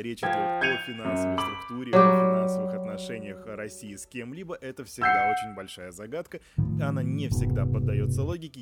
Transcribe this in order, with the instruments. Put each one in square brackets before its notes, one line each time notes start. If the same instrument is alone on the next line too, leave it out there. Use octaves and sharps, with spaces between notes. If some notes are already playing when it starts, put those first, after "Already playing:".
[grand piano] F3 G5 G#6
G6 G#6 C#7 D#7 F7
F#2
B5 D6 F#7
[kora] F#3 G3 G4
[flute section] F#5 [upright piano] E6 G6 C7
[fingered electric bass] A2 D#3 F3
F1 G#2 B2